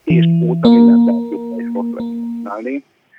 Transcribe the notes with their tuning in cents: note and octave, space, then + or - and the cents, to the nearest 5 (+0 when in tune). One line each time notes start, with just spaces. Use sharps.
E3 +25
A#3 +10
A#3 +5